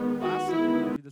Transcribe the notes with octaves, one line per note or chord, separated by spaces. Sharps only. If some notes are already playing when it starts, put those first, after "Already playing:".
Already playing: D#3 G#3 B3
F#4
D#3 G#3 B3 E4